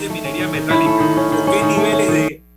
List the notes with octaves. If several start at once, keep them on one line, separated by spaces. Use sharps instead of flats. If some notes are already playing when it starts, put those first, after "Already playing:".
Already playing: D#3
A3
C#4
D#3
D#3
C#4 E4 E5
A3
D#3
C#4
D#3
C#4
D#3
A3
C#4
D#3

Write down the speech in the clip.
de minería metálica o qué niveles de